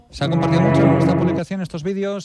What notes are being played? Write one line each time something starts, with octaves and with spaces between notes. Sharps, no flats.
F#2 C#3 E3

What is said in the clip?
¿Se ha compartido mucho esta publicación, estos vídeos?